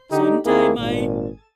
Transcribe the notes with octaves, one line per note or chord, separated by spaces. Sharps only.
D3 D#4 G4
D#2 A#3 C4 D#4 E4 G#4
G#1 A#2